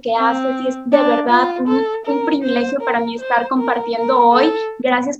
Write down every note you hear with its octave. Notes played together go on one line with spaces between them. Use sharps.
C4
D4
F4
A4
A#4
C5
A#4
C5
A#4
A#4
A4